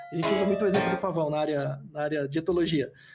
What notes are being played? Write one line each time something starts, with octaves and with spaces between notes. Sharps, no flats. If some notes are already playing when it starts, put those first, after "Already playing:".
Already playing: F5
G#3 C#4 E4 E5
D5
D#5
A2 F3 A#3 C#4